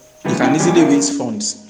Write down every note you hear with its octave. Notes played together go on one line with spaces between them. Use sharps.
F#2 D3 E3 G3 A3 B3
B3 C#4 E4 D#5 G5
F#2 A#2 G3 C#4 G4 G#4
F3 C4 D4 A#4 E5 F5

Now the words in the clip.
he can easily raise funds.